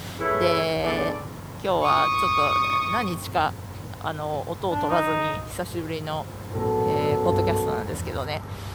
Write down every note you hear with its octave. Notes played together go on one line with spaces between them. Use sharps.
E4 G#4 A4 B4 C#5 E5
A3 B3 D4 G#4 A4 D5
C#6 D#6
D4
D#4
F#2 A2 B3 A4
G2
E2